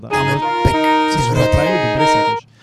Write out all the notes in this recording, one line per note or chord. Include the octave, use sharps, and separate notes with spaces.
D#4 G#4
F4 A#4
D#4
D#4 C5
G#4
A#4